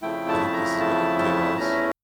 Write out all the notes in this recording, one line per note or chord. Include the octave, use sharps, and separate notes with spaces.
F2 C#3 F3 A3 E4 G5
A5
A5
A#5
A5
A5
E2 E3 A3 C#4 E4 A#5